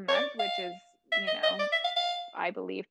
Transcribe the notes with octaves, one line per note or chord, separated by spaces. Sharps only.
C#5
D5
F5
E5
D#5
D#5
D5
E5
F5
F5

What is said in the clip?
month, which is, you know, I believe